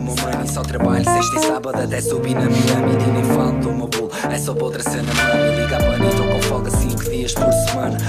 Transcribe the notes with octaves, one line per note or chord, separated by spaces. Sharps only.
F#2
F4
D#6
D#4
C3 A#3
D5 F#6 D7
A2 G3
E5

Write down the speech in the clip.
meu money. Só trabalho sexta e sábado até subir na pirâmide E nem falo do meu bull, é só outra cena mami Liga a bunny, estou com folga 5 dias por semana.